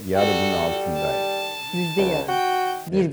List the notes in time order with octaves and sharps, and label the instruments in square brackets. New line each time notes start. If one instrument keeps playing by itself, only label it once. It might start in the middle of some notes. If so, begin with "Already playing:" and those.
[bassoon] G3 [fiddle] F#4 A4
[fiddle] A5
[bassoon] C#2
[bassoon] F#4 [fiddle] G5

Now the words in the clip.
yarımın altındaydı. yüzde yarım. Bir